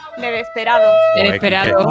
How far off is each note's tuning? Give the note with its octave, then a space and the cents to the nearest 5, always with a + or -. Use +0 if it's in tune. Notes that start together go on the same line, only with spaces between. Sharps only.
E5 +0
E5 -30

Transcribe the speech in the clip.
De Desperados. He esperado.